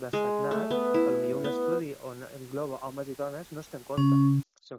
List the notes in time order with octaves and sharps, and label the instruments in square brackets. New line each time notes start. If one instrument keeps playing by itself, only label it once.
[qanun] G#3
A3
B3
E4
B3
[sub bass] C#3 [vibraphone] C#4